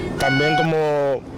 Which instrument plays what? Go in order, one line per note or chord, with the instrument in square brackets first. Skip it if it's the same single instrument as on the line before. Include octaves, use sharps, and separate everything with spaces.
[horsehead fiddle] F#5